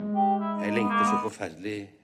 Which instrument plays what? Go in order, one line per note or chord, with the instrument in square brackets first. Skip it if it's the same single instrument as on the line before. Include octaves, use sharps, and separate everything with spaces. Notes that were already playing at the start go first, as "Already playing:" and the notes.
Already playing: [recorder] G#3
[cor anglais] G4
E4
D#4
B3
[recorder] G#3 [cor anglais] A#3
[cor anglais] B3